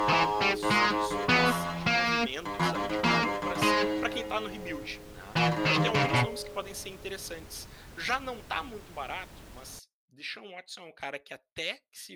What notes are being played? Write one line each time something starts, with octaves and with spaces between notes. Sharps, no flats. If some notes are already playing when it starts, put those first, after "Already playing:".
Already playing: G#2
D#3
E3
G3
G#2
A#2 G#3
G#2
G2
E2 B3
A#3
G2
E2
G2
G#2
E2 A#3
G2
G2
G2
G#2 G#3
A#2 E3
A#2
G#2
D#3
G2
G2 C#3
C#3
B2